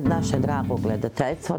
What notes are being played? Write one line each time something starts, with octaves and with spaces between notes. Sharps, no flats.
A#1 G2 C3 A3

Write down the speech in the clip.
naše drago gledateljstvo